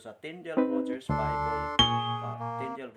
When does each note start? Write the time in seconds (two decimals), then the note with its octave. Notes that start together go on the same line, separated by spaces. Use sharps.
0.57 C4 D#4 B4
1.09 D2 D4 A4 C6
1.79 A#2 G#4 G#5 C#6 G7
2.39 A#3